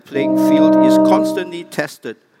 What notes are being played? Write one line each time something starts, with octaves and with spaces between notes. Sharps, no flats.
C3 G3 D#4